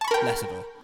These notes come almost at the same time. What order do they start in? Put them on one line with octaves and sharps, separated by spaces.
A5 C#6 B5 A#4 G5